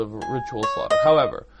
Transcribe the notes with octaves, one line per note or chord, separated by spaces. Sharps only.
G#5
C#5
D#5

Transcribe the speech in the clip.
of ritual slaughter. However,